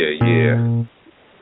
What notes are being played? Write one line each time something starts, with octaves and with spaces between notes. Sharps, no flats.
A#2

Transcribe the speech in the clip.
yeah, yeah.